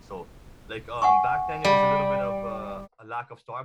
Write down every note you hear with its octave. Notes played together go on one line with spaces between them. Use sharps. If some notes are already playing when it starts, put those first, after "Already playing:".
F#5 G#5 C#6
G3 D5